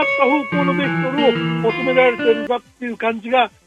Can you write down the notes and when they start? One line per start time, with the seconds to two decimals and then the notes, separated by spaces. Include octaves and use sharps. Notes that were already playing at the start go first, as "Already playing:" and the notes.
0.02 C#5
0.52 F3
0.84 E3
1.18 A#3
1.35 E3
1.69 F4
2.19 D4